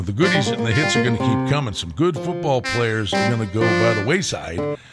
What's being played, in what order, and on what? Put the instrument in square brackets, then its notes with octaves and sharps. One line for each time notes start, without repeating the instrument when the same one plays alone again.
[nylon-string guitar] F3 [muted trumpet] D4
[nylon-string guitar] G3
A#3
A#3
[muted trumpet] F4
[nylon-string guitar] G3
A#3
A#3
C3
F3
[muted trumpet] C4
[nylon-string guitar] G3 [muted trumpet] C4
[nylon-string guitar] F3 [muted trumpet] D4
[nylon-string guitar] D3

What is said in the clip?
the goodies and the hits are going to keep coming. Some good football players are going to go by the wayside.